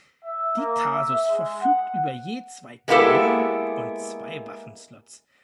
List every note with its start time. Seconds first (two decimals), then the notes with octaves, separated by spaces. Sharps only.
0.23 E5
0.58 A#3
0.94 E5
1.29 G#3
1.61 F#5
2.88 G#3 A#3 B3 E4 G4 A4